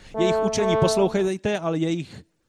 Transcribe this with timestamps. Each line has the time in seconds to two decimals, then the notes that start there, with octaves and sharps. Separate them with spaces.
0.15 A3
0.58 A3